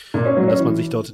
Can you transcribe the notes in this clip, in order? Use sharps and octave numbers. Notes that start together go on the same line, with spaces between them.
A#2
C#4
F#3
C#4
E3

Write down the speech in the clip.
Und dass man sich dort